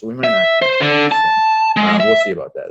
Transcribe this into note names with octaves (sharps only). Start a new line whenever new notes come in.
E5
C5
D3
A5
G#3
E5